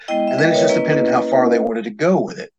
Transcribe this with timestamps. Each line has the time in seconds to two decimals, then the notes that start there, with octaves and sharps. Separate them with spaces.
0.08 G#3 B3 E4 D#5 G5
0.27 E5
0.39 B4 D#5
0.54 A#4 C#5
0.69 A#3 C#4 E4 B4 D#5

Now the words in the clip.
and then it just depended how far they wanted to go with it.